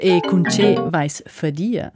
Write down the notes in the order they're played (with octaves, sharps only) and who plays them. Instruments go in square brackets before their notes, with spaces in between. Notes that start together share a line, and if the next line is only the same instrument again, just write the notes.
[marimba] A4 G#5 A5
C#4 G4 D5
C3 F3 G3 A3 A#3
B3 G4 A4 A#4 C#5 F#5
G4 F5 C#6